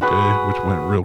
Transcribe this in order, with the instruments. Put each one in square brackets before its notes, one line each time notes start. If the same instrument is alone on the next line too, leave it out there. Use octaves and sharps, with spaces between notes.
[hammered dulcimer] F#4 G#4 B4 F#5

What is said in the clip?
day, which went real